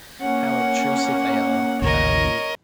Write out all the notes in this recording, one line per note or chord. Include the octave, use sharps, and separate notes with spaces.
A#3 C#4 F#5
A1 D#2 C#3 A#4 C#5 D#5